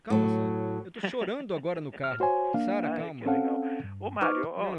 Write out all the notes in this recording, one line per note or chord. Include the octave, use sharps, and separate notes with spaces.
A2 F#3
F6
F#4 C5 C#5 G#5
A#3 D4 F5
C4 C#4 A4 F5 F#5
G2
D#4 B4 C5 C#6 D6 F6